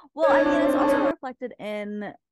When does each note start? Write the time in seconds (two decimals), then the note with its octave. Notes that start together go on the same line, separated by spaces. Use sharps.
0.23 D#4 C#5
0.30 D4
0.38 C#4
0.46 C4 D4
0.67 C4
0.74 C#4
0.81 D4
0.88 C#4 D#4 C#5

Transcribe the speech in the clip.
Well i mean it's also reflected in